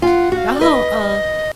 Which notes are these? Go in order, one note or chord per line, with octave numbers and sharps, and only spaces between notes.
F4 F#5 G#5
F#4 F#5
F5
D5
B4 D#5